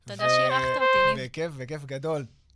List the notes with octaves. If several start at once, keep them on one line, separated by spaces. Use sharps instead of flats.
D#5
C5
C5